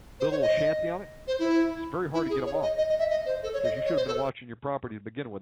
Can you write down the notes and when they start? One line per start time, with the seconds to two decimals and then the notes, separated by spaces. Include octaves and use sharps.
0.20 C5
0.31 C#5
0.42 D#5
1.27 C5
1.39 E4
2.14 E4
2.30 G#4
2.46 C#5
2.62 D#5
2.78 D#5
2.89 D#5
2.99 E5
3.11 D#5
3.26 C5
3.43 A4
3.53 C#5
3.64 D#5
3.86 C#5
3.96 C5
4.07 A4